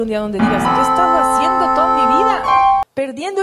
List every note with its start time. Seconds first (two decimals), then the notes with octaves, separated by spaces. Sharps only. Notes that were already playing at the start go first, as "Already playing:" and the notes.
0.39 B1 E2
0.65 C4 A4 B5
2.44 G5 C6 C#6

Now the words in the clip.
un día donde digas, ¿qué he estado haciendo toda mi vida? Perdiendo